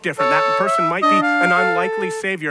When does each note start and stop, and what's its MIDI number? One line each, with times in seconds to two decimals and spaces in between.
0.18 0.59 69
0.18 0.74 73
0.66 0.89 76
1.02 1.47 62
1.02 1.18 75
1.22 1.84 77
1.56 2.20 69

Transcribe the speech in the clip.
different. That person might be an unlikely savior.